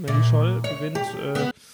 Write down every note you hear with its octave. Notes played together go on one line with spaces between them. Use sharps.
A#2
C#5
G4
B3